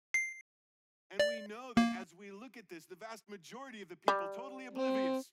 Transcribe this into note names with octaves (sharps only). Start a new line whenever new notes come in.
C7
D5
A#3
G3
C4